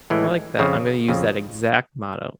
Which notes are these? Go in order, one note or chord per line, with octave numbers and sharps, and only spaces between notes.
A2 E3 G#3
F2 C#3 F3
F2 C#3 F3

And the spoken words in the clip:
I like that. I'm going to use that exact motto.